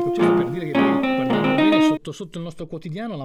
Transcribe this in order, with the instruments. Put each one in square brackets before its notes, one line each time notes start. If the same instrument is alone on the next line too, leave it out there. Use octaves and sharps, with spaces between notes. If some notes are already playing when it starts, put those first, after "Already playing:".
Already playing: [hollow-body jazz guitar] F4
A#2 F3 G#3
A#2 G#3 C#4
C4
A#2 A#3
G#3
C4
D#4
D#4